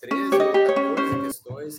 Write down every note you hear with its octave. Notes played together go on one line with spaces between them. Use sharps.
C#4
G4 C#5
D#5
G4
C#5
C#4
C#4 C5